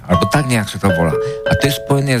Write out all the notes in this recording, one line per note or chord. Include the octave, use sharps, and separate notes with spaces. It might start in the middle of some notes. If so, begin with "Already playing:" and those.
E5 F5 C#6
C#5
A4
C#5
E5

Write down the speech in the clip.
alebo tak nejak sa to volá. A to je spojené